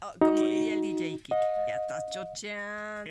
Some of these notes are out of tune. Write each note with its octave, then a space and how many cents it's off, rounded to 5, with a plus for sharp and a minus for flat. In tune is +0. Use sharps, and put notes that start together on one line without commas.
D#4 +20 F#4 +0
D#5 +0 F#5 -45